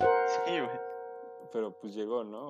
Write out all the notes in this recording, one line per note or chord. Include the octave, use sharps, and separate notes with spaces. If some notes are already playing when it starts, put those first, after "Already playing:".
A#4 C5 F#5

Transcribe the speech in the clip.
Sí, güey. Pero pues llegó, ¿no?